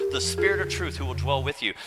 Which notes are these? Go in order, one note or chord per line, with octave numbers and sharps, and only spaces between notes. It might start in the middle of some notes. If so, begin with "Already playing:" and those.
Already playing: G4 A#4
F2
F3
E2 F4 G#4
C#3
E2
F3
F2
C#3